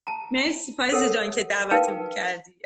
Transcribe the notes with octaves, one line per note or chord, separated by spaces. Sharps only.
A5 A#5
A4 A#4 C#5 F#5
D#4 A#4 B4 F5 G5 A5